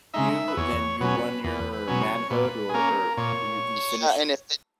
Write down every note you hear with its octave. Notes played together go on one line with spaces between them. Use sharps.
C#3 G#3 D#4 E5
B4
E2 C#5
B2 F#3 C#4 B4
E2 B4
B4
B2 F#3 C#4
C#5
A#2 B4
G#4
A#3 C#4 A#4
A#2 C#5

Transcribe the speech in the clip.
you, then you won your manhood or or you you finish. And if it,